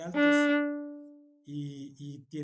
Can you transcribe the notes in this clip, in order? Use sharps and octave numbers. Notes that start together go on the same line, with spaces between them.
D4